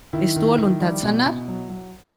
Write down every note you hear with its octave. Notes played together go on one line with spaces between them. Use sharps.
D#3 E4
D#3
D#3
G3
B2
B2
F#3
F#3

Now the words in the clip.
¿Es tu voluntad sanar?